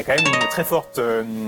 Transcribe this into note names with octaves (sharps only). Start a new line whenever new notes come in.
A5
C#5
D#5
A#5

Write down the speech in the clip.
a quand même une très forte euh,